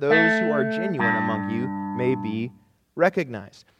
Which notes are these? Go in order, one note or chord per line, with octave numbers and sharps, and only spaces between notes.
A3
G2